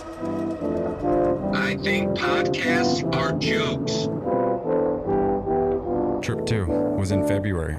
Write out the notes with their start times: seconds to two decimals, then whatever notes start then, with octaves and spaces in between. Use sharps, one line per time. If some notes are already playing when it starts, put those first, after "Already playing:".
0.18 G2 E3 B3 E4
0.59 F2 E3 A3 D4
0.99 D3 G3 D4 F4 C5
1.40 E2 C3 G3
1.81 F2 C3 G3
2.20 D2 C3 G3 C4 F4
2.61 G2 E3 B3 F4
3.02 D2 C3 E3
3.42 E2 B2 A3
3.83 A2 E3 A3
4.23 B2 G3 C4 F4 B4
4.64 E3 B3 D4 A4 C5
5.04 G2 E3 B3 E4 G4
5.44 E3 B3 E4 G4
5.85 C2 B2 B3 D4 F4
6.25 E2 B2 A3
6.66 A2 E3 B3 D4
7.07 D2 D3 A3 D4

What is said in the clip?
I think podcasts are jokes. Trip 2 was in February